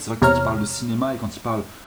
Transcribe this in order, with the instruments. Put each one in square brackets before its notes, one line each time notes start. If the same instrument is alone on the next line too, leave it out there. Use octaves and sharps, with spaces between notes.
[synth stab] E2 C3 C#5 A#5 F6